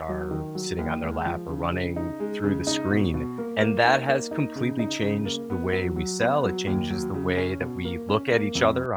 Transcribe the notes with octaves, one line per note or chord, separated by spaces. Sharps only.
F#3
D#3
F#3
D#2
G#3
F3
C#3
C#3
D#4
G#3
C#3
D#4
B2
B2
A#3
A#3
D#4
A#3
D#4
C#3
D#4
C#3
A#3
B3
F#3
F#3
B3
F#3
D#2
F#3
C#3
C#4
B2
A#3
C#4
A#3
F2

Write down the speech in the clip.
are sitting on their lap or running through the screen. And that has completely changed the way we sell. It changes the way that we look at each other